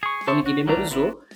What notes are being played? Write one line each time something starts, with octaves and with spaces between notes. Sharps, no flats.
G#4 C#6
G#4 A4 C5 E5 C#6
F#4
F#3 G3 A3 D4 A#5
B3 C4 E4 B4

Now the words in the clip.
Então ninguém memorizou.